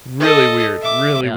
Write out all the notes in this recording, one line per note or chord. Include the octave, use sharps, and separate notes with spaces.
A4 D#5
E5 D6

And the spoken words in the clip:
really weird, really Yeah.